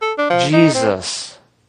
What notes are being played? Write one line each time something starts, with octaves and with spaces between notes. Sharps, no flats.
A4
D4
F3
D#4
C4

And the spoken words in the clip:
Jesus